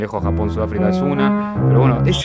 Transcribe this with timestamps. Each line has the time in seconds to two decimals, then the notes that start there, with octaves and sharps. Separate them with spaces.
0.19 E2
0.75 F#3
1.15 G#3
1.54 C2
1.92 C#2